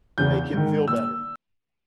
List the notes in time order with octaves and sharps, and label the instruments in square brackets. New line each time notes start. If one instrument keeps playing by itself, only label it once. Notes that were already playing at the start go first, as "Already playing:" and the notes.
[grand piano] E2 C#3 E3 G6
G#2 D#3
A#2 E6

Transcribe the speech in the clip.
and make him feel better.